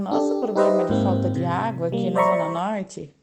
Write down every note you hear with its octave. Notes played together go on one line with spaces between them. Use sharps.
D4 G4 A4
D#4 G4 B4 C5 D#5 E5
G#2 A#3 C4
C3
G3 A#3
C5 D5 E5 A#5 B5 C#6